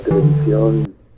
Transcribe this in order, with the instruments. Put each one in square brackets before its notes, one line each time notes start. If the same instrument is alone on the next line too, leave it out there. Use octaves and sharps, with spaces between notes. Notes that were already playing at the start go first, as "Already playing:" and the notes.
[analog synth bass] E3
D3